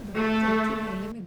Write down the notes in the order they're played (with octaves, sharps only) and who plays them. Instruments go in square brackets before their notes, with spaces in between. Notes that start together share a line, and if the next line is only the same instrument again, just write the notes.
[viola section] A3 A4